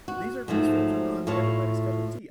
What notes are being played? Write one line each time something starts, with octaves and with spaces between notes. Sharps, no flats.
F#4
G#2 F3 F#3 A3
A2 F4 C#5 A5